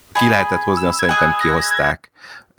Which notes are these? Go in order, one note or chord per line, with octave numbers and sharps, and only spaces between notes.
G#4 D#5 G#5 B5
E6
G#6
G#4 D#5 G#5 F#6
A#6
G#6